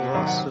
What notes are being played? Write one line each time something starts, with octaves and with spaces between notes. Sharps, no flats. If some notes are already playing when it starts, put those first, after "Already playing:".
Already playing: C3 F#5
D#3 F#3
F#5